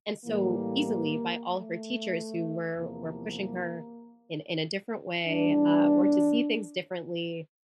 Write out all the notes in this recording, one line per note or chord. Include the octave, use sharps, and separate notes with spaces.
A2 E3 G3 A#3
A3
E2 C3 F3 A#3
E2 E3 G3 D4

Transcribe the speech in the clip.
and so easily by all her teachers who were were pushing her in in a different way uh, or to see things differently.